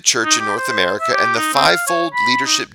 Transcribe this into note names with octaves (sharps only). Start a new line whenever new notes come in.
D#4
G4
C5
E5
G4
D#4
C4
F5
C#5
B5
D#4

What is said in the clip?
church in North America and the fivefold leadership